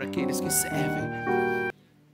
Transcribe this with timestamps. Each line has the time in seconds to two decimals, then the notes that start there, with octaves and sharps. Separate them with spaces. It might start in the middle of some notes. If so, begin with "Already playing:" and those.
Already playing: G2
0.17 F#3 C4
0.44 D#2 F#5
0.71 D#3 G3 A#3 D4
0.99 A#2 G5
1.27 G3 A#3 F#4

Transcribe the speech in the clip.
aqueles que servem.